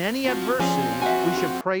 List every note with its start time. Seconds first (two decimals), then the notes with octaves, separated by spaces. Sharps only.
0.24 F3 C4 F#4
0.60 F3 C4 C#4 F4 G#4 D5
1.02 F#4 E5 F#5 G#5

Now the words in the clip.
any adversity, we should pray